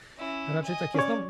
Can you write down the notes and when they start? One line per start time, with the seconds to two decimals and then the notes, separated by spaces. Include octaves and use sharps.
0.18 C#4 E4
0.64 D#5 G#5
0.95 C#4 C#5 D5